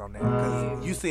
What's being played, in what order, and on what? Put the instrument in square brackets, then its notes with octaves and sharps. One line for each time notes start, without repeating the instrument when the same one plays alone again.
[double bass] B2 G#3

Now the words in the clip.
on that because Yeah. you see